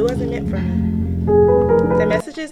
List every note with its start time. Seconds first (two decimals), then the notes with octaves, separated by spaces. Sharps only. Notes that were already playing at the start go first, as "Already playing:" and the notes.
Already playing: C#2 C#3 E3
0.15 C#2
0.44 F1
0.72 F1
1.00 F1
1.27 F2 G#4
1.48 B4
1.55 F1
1.69 A#4
1.83 D3
1.90 B4